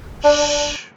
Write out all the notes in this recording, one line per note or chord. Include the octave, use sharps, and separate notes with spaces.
D4